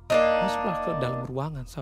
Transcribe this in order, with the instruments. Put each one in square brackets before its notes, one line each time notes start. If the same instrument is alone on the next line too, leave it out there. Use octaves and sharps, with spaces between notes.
[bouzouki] A#3 D4 D#4